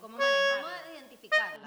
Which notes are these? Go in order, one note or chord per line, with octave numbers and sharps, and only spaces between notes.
C#5
D#5